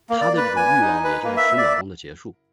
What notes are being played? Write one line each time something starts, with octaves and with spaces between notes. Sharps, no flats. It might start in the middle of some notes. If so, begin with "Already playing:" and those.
A#3
D5
B4
G#5
D#4
B4
A#3
E5
D5